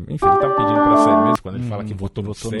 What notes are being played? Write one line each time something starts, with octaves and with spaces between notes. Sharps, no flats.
G4
D5
D4
D4
A3
A3